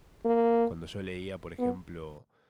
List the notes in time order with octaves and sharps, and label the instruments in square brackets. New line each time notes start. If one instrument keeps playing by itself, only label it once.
[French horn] A#3
B3